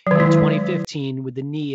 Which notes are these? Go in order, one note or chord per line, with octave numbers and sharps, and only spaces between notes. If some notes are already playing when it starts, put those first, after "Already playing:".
D#3 F#3 G#3 E4